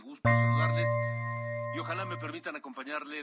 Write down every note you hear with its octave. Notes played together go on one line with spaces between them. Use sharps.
A#2 D5 C6 A#6 C7